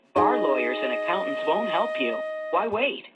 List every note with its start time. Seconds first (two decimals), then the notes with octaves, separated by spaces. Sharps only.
0.16 D#4 G#4 D#5 G#5